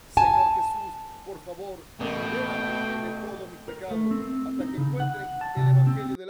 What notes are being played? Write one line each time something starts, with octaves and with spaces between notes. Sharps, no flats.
G#5 A5
A1 B2 A3 A#3 G5
A#4
A3
C4
D#4
C#3
F#5
A5
C3
C4